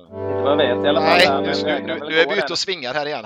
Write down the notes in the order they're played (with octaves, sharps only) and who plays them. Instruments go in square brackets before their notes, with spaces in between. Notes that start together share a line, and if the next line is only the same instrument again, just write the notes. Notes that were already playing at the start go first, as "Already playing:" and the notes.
[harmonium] G2 G3 A3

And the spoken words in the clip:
Inte vad jag vet i alla fall. Nej, Han nu, nu, nu är vi ute och svingar här igen.